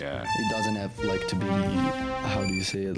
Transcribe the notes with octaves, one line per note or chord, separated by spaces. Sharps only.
A5
A#4
G3
C4
D7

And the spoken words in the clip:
Yeah. It doesn't have like to be. How do you say it?